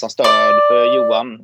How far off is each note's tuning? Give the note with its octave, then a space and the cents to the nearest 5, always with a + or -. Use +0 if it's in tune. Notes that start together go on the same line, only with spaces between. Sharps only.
D5 +5